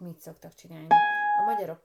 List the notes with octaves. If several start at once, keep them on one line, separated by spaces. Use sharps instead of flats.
G#5